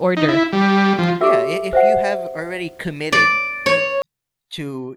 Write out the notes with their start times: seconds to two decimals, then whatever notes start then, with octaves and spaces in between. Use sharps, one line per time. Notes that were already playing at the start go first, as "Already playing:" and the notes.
0.17 D#4
0.28 E4
0.53 G3
0.99 F3
1.21 F#4 G4 A4 E5 D6 E6
1.73 C5 E5 F#5
3.12 D5
3.66 C#5